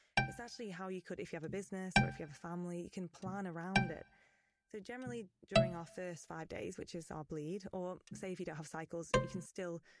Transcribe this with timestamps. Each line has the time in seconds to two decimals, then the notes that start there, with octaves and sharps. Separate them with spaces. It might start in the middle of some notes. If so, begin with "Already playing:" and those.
0.18 G5
1.96 G5
3.76 G5
5.56 E5
9.14 C5